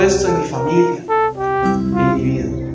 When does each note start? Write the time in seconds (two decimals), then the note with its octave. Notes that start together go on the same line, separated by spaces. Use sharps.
0.26 A4
0.54 A#4
1.09 A4
1.38 G4
1.94 F4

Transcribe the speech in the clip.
esto en mi familia?